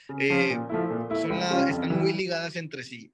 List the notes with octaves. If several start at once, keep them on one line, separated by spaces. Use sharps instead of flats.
C#3
F3 C#4 F4
A#2
F3 A3 E4
A#2
A3 E4
C#2
C#3 G3 C#4 F4
F2
E3 G3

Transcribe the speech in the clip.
eh, son la, están muy ligadas entre sí.